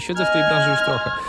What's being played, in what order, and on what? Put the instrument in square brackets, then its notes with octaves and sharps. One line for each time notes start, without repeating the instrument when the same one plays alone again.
[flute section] D#5 G#5 [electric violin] F6 G#6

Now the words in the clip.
Siedzę w tej branży już trochę.